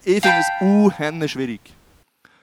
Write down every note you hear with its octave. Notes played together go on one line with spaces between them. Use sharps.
F5 G5 A5 B5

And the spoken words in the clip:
ich finde es unheimlich schwierig.